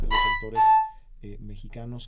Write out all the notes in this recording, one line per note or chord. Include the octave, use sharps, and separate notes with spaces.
B5
A5